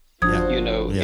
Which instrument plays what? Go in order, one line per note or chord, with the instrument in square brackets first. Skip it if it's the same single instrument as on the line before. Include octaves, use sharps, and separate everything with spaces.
[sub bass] G1 [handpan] F3 D4 [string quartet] F4 F#4 C5 [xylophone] D#6 G#6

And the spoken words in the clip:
Yeah. You know, yeah.